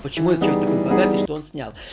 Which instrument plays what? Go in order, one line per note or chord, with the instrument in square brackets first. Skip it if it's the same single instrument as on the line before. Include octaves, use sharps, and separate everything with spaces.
[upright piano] E3
G3 B3 D#4 G#4
E3
G3 B3 D#4 G#4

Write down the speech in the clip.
почему этот человек такой богатый, что он снял?